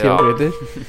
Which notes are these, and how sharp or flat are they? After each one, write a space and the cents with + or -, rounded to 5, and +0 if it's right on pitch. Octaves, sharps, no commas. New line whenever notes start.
A#4 +0 B5 +0 D6 +0